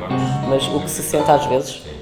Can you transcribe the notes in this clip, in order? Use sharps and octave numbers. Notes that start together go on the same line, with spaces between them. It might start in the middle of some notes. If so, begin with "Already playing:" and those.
C3 G#3 C4 F#4
C#2
D#4 F#4
D#3
D5 A5 B5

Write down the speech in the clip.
Vamos, mas o que se sente às vezes sim.